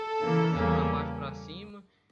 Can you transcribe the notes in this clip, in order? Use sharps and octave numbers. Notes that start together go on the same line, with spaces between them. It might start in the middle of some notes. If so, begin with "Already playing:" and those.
Already playing: A4
C#3 E3 A#3
E2 C#3 G3 A#3 C#4